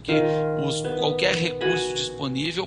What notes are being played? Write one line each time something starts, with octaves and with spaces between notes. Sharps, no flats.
D#3 F4
B3
F#4 F#5 G#5 B5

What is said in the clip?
que os, qualquer recurso disponível